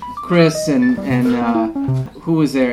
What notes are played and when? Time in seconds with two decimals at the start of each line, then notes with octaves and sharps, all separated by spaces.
0.02 B5
0.17 D6
0.39 E6
0.55 D#5
0.82 A6
0.98 G3
1.10 C3
1.25 A#4
1.42 B3
1.55 E4
1.75 C#4
1.88 C3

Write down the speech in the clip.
Chris and and uh, who was there?